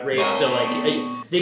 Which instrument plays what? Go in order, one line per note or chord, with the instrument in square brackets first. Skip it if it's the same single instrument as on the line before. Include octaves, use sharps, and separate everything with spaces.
[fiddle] A3 C4 [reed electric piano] A#4 [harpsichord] C#5 G#5 A#5 [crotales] C#6
[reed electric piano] B3 D5 D#6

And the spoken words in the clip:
rate. Yeah. So like they